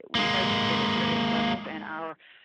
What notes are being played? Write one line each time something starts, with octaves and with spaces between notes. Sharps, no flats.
G#3 A#3